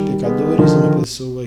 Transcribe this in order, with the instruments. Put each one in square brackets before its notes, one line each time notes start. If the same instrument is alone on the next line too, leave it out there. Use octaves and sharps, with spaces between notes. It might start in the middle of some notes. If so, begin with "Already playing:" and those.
Already playing: [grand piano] D#3 G3
[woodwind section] G#3 B3
[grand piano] D3 F3 [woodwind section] D#3